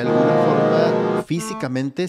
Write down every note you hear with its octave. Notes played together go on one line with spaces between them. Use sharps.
B2 D#3 F3 G#3 A#3
A3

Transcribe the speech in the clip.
alguna forma físicamente